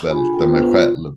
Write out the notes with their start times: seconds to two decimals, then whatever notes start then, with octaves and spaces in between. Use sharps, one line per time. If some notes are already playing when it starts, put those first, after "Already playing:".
0.07 D4 F4 G4 G#4 G#5 B5
0.33 B3 D4 F4 A4 G5
0.47 B3 B4 C5
0.61 F4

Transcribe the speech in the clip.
svälter mig själv.